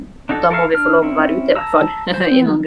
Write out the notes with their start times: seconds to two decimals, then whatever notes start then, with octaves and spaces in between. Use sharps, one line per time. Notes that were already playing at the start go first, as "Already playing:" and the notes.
0.29 D4 D#4 F#4 A4
0.50 A4 A#4 C#5 E5 F5
0.74 D4 F6
1.02 C4 C#4 E4
1.55 A5 A#5 E6
2.14 C5